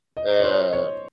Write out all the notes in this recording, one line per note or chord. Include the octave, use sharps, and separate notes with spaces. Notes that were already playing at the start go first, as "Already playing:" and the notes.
D#5
C#5
C5
C#5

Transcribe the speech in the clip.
eh,